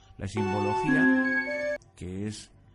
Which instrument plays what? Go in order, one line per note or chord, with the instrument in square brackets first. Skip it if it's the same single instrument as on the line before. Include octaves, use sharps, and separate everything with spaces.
[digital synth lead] F#4 [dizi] A5
[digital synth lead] C4 [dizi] G#6
[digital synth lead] C#7
[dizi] D5